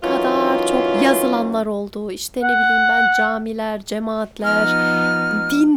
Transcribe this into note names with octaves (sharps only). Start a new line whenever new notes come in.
F#2 E3 C#4 D#4 F4
F#5
F3 B3 D#4 F6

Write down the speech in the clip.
kadar çok yazılanlar oldu. İşte ne bileyim ben camiler, cemaatler, din